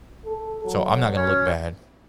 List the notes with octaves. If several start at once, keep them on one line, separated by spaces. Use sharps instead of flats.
A4
F#3
C#4 C#5